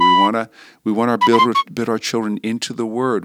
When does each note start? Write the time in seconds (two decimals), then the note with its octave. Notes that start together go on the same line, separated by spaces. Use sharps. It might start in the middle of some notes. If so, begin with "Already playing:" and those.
Already playing: B5
1.21 B5
1.32 B5
1.38 C6
1.55 C#6